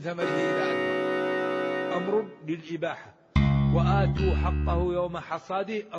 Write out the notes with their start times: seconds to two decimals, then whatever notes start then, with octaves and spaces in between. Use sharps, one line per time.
0.20 C#3 F#3 B3 D#4
3.35 C#2
4.16 D2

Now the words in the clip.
ثمره إذا أثمر. أمر للإباحة. وآتوا حقه يوم حصاده